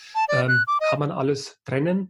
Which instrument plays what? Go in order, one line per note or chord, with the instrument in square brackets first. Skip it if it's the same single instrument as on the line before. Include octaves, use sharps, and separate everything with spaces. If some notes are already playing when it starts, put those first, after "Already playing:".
[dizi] A5
D5
F#6
D6
D#5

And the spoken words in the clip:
Ähm, kann man alles trennen?